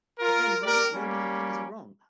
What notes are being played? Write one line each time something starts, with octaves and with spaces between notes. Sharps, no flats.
F4 A#4
G4 A#4 D5
G3 A#3 C#4